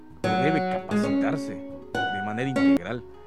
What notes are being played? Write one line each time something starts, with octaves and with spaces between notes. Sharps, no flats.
F#3
G#3
C#4
F#5
C#4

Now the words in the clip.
o debe capacitarse de manera integral.